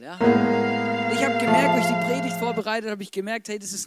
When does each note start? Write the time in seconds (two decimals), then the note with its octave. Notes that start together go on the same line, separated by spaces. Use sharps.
0.21 A2 G#3 A#3 B3 F5
1.47 F3 A3